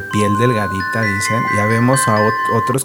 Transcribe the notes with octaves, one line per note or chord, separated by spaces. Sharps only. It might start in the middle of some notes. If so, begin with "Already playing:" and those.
Already playing: G6
C6
F#6
F#6
F#6 A6
F#6 B6
C6 C7
G6 B6
G6 A6
C6 G6
G6 A6
C6